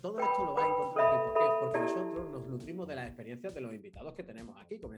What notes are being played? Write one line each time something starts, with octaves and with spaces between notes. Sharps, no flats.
B4 G5 B5
B4 G5 B5
A4 E5 B5
A4 E5 B5
E4 G4 D5 A5